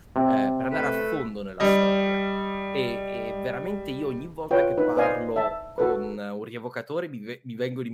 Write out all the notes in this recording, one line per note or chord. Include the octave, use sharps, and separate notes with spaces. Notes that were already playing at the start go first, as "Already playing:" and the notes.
C3
A3 A4 B4
G3 D#5
F4 B4 C#5 G5
D#4 B4
B4 C5 D5 D#5 F5 G#5
E5 A5
F#4 A4 B4